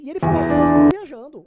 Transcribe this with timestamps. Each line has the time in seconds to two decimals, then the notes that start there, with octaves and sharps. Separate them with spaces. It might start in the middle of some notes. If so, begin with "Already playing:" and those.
0.23 E2
0.50 D4
0.75 D3